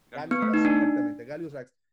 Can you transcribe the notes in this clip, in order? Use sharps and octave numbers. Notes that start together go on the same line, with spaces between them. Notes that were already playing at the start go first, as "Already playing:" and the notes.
B3
A3
D#4
D4